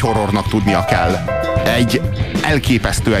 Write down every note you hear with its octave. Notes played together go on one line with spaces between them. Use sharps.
G5 B5
E5 G5
D#5 F#5
C5 E5
C5
C5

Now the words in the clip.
horrornak tudnia kell. Egy elképesztően